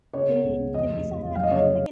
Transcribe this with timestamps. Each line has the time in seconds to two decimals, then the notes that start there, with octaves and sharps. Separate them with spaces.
0.13 C#3 C#5
0.29 B3
0.44 C#2
0.59 C#3
0.74 F1 D#5
0.89 F1
1.05 F1
1.20 F1
1.35 F#3 F5
1.43 D#5
1.51 C#3 C#5
1.59 D#5
1.66 C#3